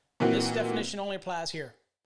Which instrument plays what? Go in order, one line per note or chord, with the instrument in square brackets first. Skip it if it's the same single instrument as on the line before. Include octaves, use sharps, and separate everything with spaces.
[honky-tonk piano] A#2 E3 A#3 C4 F#4